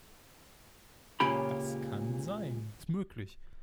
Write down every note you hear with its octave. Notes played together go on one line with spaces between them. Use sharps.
C#2 A#2 C#3 C#4 G4 B5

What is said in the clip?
Das kann sein. Ist möglich.